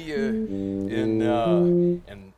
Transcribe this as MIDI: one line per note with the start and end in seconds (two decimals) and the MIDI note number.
0.16 0.47 57
0.48 0.85 43
0.90 1.38 45
1.45 1.91 53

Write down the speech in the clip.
you in uh, in,